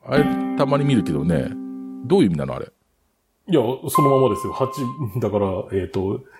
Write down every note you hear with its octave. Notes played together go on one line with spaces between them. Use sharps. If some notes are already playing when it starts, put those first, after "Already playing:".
G3 C4
C6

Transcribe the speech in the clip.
あれ、たまに見るけどね。どういう意味なのあれ？いや、そのままですよ。8、だから、えっ、と、